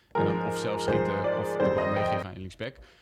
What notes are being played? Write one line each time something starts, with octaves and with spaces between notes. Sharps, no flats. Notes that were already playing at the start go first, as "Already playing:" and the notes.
G#2 F3 G#3 A#4
G#2 F3 G#3 C5
D5
F2 D#3 G3 C5
D#5
G5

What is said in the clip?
En dan of zelf schieten of de bal meegeven aan je linksback.